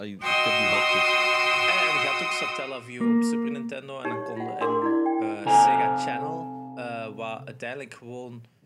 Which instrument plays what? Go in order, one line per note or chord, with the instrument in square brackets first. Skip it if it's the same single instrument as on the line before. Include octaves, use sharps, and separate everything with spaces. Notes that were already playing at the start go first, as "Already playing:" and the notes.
[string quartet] F#4 D#5 G5 C6 D#6 E6
[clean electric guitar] A#3
[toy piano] D#4 G4 C#5
F4 F#5
D4 F#4 G#4 A#4 C6 D6
E4 F#4 D5
G5
[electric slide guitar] C3 A4 G#5 A#5